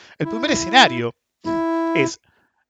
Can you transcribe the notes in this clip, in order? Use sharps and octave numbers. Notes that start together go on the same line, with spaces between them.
E4
E4